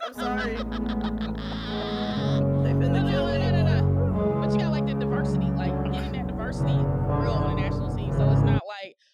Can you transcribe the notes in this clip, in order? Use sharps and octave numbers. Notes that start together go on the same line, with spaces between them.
A1 A2 G#3 B3
G#3 B3
G#3 B3
F#1 F#2 C#3
C#2 C#3 E3 G#3
D3 F#3
D3 F#3
F#1 E2 B2
C#3 E3
D3
G#1 G#2 C#3 E3